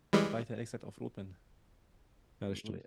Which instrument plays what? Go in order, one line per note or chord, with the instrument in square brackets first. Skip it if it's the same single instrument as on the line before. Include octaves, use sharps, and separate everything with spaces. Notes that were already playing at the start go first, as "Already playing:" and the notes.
[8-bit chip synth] E3 G3 G#3